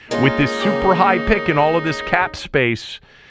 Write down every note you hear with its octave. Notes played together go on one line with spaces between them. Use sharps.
G#3 A#3 C#4 D#4 F4
C#3 G4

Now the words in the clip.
with this super high pick and all of this cap space–